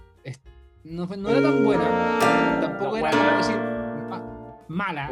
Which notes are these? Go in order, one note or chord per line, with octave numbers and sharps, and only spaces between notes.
C#3 F4 A#4
F2 A#3 D4 A4
A1 G3 F5
A#2 A3 A#3 D4